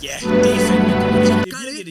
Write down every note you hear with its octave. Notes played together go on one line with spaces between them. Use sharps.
G2 F#3 A3 B3 B4